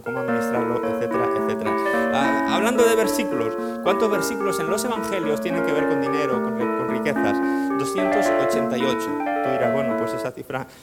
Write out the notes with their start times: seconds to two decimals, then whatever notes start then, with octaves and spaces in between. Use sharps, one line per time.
0.06 A#4
0.17 C#5
0.28 A#3 A#4 D5
0.56 E4 A4 A#4
0.83 A#3 C#5
1.11 E4 G4
1.39 A3
1.66 E4 G4
1.86 D5
1.93 A#3 C#5
2.21 C#4 E4
2.48 A3
2.75 E4 A4
3.03 D4 C#5
3.31 F4 A4
3.59 A#3
3.86 E4 G4
4.13 C#4 A#4
4.40 G4
4.68 A3
4.96 E4 A4
5.23 A3 C#5
5.50 C#4 C#5
5.54 F4 A#4
5.65 C#5
5.78 C#4 A#4 D5
6.06 G4
6.33 A3
6.61 E4 A4
6.88 A3
7.16 C#4 F4
7.43 C#4
7.71 G4
7.98 D4 C#5 E5
8.05 G5
8.12 D5 F5
8.25 F4 A4 C#5 E5
8.53 A#3
8.80 E4 A4
9.08 D4
9.20 G5
9.26 D5 F5
9.36 A4
9.44 C#5 E5
9.62 A#3 C#5 E5
9.90 E4 A4